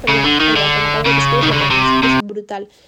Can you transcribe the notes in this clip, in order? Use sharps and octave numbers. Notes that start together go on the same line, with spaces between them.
C#3
D3
D#3
D3
C#3
D#3
D3
C#3
C3
C3